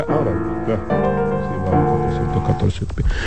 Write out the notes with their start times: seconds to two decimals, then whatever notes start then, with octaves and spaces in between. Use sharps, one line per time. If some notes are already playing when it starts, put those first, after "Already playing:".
Already playing: A#4
0.08 A1 A2 F3
0.90 D2 D3 G3 A#3 D5
1.03 C5
1.17 A#4
1.31 C5
1.71 D2 D3 F3 A#3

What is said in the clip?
Ahora. El Cibao, 414 pies.